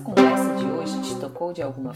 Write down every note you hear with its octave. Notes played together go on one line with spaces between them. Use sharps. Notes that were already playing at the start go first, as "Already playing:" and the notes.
G3 C4